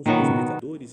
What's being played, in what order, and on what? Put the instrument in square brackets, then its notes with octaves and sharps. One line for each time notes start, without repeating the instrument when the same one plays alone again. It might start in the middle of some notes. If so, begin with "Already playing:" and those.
[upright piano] A#2 [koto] D#3 F#3 B3 F#4
[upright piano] C#3
B2